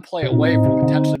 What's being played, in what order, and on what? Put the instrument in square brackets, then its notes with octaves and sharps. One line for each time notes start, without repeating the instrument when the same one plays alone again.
[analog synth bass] C3
[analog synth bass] A#2 [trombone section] C4 D#4
[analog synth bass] A2
C3
D3